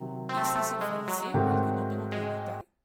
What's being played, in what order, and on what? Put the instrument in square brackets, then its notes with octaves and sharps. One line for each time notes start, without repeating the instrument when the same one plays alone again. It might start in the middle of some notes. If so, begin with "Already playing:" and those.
Already playing: [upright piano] C3 D#3 F#3
[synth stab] C4
A3
C4
A3
G#3
F#3
[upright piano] G#2 D#3 A3 C4 F#4
[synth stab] G#3